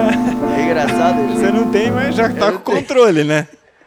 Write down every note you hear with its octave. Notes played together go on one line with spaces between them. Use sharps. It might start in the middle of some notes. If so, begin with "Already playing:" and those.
Already playing: B2 A3 D4 F4
B2 A3 D4 F4
B2 A3 F4
B2 A3 F4
A2 F#3 B3